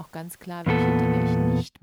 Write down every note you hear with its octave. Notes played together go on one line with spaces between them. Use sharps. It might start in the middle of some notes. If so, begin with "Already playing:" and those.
E2 A#2 B3 A4